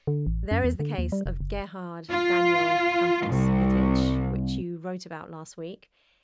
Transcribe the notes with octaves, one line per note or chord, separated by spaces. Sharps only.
D3
A1
F#2
E2
D3
D#2
G3
F1
F#1
F4
C2